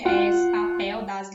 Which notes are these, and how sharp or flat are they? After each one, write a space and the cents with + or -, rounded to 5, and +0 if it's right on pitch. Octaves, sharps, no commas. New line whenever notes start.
F4 +0 F#5 +0